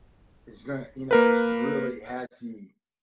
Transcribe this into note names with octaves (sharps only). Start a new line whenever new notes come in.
A#3 A#4 B4